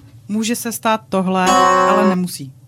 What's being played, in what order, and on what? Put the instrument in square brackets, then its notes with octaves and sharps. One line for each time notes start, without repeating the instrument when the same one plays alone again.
[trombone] F#3 [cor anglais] C4 [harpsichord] F#4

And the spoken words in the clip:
Může se stát tohle, ale nemusí.